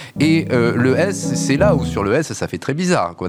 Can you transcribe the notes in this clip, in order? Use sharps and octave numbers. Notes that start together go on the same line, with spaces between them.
G#2 E3 G3
G#2 E3 G3
E3 G3 C#4
E3 G3 C#4
D#2 C#3 E3 G#3 B3